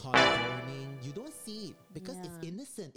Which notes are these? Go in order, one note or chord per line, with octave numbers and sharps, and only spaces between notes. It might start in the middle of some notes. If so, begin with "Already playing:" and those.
C2 E3 D5